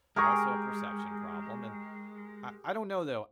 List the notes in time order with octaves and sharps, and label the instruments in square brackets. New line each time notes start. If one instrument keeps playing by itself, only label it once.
[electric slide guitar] G#3 [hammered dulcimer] G4 G#4 A#4 [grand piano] G#5 A#5 C#6